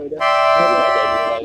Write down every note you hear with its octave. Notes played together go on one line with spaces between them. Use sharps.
D5 E5 G5 C6